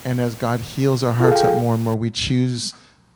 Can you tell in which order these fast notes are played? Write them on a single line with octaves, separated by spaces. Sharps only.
F4 A4 G#4 F5 G5